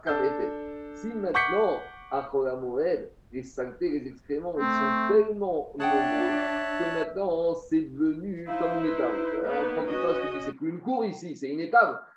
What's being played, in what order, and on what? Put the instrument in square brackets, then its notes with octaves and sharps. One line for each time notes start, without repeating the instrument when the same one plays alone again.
[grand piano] D4 A4 G6
F#5 C#6 D6 G6 B6 C#7
[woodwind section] A3 [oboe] C4
[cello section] D4 [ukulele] G#4 F#5 G5 [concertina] C#5 A5 F#6 [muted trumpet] E5
[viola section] D#4 E4 C5 [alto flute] F5
[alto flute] B4
[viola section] A#3 B3 D#4
C#4 F#4 D#5